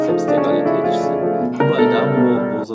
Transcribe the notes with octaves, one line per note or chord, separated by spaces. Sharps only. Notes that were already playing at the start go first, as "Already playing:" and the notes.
Already playing: C#3 D#4
F3 A3
C#3 D4
C#4
F3 A3 D4
C#3 E4
F3 A3 F4
C#3
F3 A3
B2
G3 A#4
B2 A4
G3
B2
G3